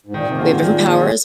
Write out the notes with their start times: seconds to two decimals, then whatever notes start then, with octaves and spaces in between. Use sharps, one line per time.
0.06 G#2
0.14 A#2 D#3
0.26 C3
0.36 D3 A#3 F4 G#4
0.50 G#2
0.58 A#2 D#3
0.80 A#3 F4 G#4